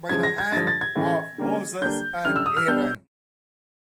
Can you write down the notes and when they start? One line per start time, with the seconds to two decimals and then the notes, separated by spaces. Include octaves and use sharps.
0.09 F#2 C#3 F3 G#3 G#6
0.23 A#6
0.38 G#6
0.52 G2 D3 F3 A6
0.67 A6
0.81 G#6
0.96 A2 E3 G#3 C#4
1.38 D3 G3 A#3 C#4
1.81 D3 G3 A#3 D4 G6
2.25 F#2 D3 G3 F6
2.36 E6
2.46 D#6
2.57 F6
2.68 B2 G3 B3 D4 G6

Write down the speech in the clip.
by the hand of Moses and Aaron.